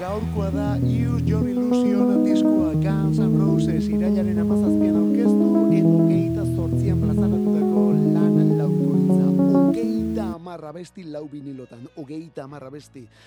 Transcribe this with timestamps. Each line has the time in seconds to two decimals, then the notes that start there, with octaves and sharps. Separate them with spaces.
0.08 E2
0.22 E2
0.38 E2
0.53 C#4
0.67 B2
0.83 B2
0.97 E2
1.12 E2
1.27 E2
1.41 B3
1.57 B3
1.71 B3
1.85 G#3
2.00 B3
2.16 D#4
2.30 D#4
2.45 D#4
2.59 D#2
2.74 D#3
2.89 A3
3.04 D#3
3.18 A3
3.33 D#3
3.48 E4
3.63 D#2
3.78 G#3
3.93 G#3
4.07 G#3
4.22 G#2
4.37 G#3
4.51 G#3
4.67 D#4
4.81 D#4
4.95 G#3
5.10 C#4
5.25 G#3
5.40 E4
5.55 E4
5.70 E3
5.85 E3
5.99 E4
6.14 B2
6.29 E2
6.44 B2
6.58 E2
6.73 B2
6.87 E2
7.03 G#3
7.18 G#3
7.33 F#4
7.46 G#3
7.62 F#4
7.76 G#3
7.92 D#3
8.06 D#4
8.21 G#3
8.36 D#3
8.50 G#4
8.66 F#3
8.80 C#4
8.94 F#3
9.09 F#3
9.24 C#4
9.39 C#4
9.54 C#4
9.68 E4
9.83 A3
9.99 E2